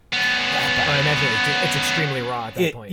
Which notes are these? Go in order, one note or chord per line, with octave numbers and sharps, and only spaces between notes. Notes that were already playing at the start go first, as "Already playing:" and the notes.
B3 C#4